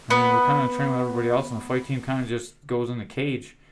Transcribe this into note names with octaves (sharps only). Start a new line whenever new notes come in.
B3 B5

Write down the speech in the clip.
I mean, we're kind of training with everybody else, and the fight team kind of just goes in the cage